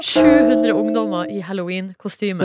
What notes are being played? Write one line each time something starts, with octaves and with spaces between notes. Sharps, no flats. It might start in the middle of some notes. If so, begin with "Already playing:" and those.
D#4 C5 E5